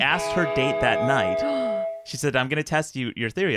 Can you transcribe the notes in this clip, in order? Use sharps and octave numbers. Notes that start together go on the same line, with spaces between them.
G#4 E5 G#5